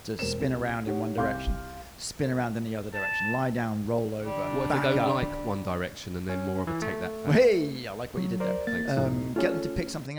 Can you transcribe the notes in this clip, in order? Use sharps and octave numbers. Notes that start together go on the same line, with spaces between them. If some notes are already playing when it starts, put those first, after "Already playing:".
E1 A#4 C5 E7
C2
D#4 G4 C#5 F#5
C2 F5 C6 D6 G6
A5
D3 G3 D4
C#4
E3
A3
F#3
A#4 C5 D5
A#3 A6
C2 F2 A2 D#4
A3 C#4 F4 G#4 A4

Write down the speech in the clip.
to spin around in one direction, spin around in the other direction, lie down, roll over. what if they don't up. like One Direction and they're more of a Take That fan? Hey, I like what you did there. Thanks. Um, get them to pick something